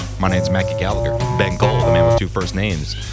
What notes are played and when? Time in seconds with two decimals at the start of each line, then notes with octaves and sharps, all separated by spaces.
0.23 A2
0.86 A#2
1.19 B2
1.62 B2
1.72 B2
1.83 A#2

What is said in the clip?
My name's Mackie Gallagher. Ben Cole, the man with two first names,